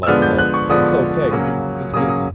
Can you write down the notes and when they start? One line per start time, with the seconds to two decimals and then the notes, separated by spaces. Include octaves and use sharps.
0.03 E6
0.07 D3 F3 G#3 B3 D4 F6
0.22 G6
0.38 F#6
0.54 C#6
0.69 D3 F3 G#3 B3 D4 D#6
1.31 C#3 F#3 A#3 C#4
1.93 C#3 F#3 A#3 C#4 D#6
2.09 D#6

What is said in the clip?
like, you know, it's okay because this, this business is